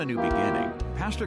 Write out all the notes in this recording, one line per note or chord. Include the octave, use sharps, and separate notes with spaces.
A#3 E4 F4 G4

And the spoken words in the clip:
A New Beginning, Pastor